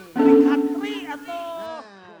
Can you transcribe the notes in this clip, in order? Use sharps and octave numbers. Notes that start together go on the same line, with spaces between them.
B3 C#4 D4 A4